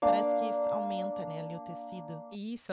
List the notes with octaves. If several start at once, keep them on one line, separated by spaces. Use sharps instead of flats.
A#3 D4 D5 F5